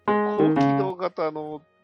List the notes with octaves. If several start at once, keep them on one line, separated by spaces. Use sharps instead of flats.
G#3
D#3
C#3